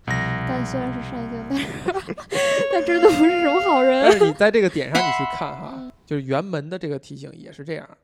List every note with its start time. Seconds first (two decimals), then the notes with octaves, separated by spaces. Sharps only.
0.07 C2 B2 F3 A#6
2.36 C#5
2.91 F5
4.95 E5 F#5 B5 C6